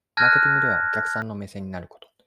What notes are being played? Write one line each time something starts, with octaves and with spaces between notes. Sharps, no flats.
A5 F6 F#6 G#6 A#6